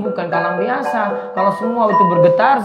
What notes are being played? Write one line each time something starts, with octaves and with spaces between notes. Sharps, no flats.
B4
D5 F#5 A5 C6
B4
D5 F#5 A5 C6
B4
E5 B5
B4
E5 B5
C5
A5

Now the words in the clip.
bukan kalam biasa. Kalau semua itu bergetar